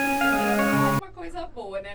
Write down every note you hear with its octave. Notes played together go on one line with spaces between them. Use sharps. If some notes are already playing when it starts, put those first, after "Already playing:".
Already playing: C#4 G#5
F5
G#3 D#5
C#5
C#3